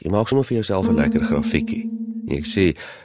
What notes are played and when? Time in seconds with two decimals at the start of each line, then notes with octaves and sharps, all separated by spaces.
0.83 A3 A#3